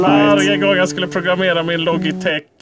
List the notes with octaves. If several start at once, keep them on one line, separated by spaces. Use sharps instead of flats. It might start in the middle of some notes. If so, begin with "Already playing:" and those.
D3
F#3